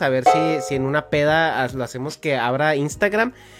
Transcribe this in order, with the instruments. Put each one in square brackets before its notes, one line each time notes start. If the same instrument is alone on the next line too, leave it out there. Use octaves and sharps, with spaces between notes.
[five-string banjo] G#4 A4 C5 E5 F#5